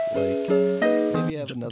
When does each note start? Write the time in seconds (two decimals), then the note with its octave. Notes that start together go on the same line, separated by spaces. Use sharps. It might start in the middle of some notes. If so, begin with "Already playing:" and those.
Already playing: E5
0.14 C#4 G#4 B4
0.48 F#3 C#4 G#4 C#5
0.81 A#3 D#4 G#4 B4 D#5
1.14 E3 B3